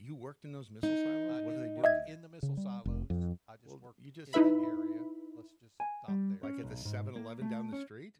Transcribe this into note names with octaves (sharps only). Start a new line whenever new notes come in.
D#4
D#5 E5 G#6
C#3
G3
F1
F2
D#4 E4 B4 E5 B5
G#5
G3
C#4
B1
G#2
A#3
A3
C#4